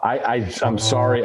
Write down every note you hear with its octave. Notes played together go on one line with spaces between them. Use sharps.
A2
G#2
A2